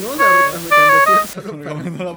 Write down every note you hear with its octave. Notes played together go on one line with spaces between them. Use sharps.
C#5
D5
C#5
D#5